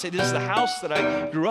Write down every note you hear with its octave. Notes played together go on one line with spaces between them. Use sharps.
B2 G3 G5
F#5
E2 C3 D#3 G3 G5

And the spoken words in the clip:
say, This is the house that I grew